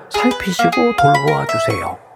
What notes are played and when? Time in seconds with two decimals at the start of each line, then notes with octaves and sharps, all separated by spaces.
0.14 G#4
0.31 B4
0.59 A#3
0.72 G#4
0.98 F5
1.14 B5
1.28 A#4
1.49 E5
1.70 C#6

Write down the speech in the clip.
살피시고 돌보아 주세요.